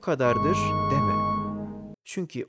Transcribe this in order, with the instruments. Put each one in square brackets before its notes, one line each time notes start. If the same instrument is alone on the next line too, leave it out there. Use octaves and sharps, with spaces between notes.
[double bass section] G1 D#3 G#3 [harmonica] C#6